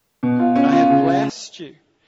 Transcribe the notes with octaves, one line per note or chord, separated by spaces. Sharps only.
B2
F4
C#4
F4
C#3